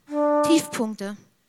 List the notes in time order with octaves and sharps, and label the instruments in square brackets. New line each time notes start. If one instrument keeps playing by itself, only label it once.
[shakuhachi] D4